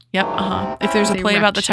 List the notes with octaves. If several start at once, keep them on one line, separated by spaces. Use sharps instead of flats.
G2 D#3 E3 F#3 A3
D2 G#2 C3 C4
C4 C#4 E4 E5 G5